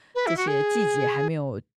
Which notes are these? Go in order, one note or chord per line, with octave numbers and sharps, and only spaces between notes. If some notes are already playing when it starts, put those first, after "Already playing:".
B4
E4
F#4
G#4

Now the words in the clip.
这些季节还没有